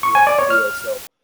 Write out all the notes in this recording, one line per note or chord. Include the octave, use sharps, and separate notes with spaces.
C#6
G#5
D5
C#5
F6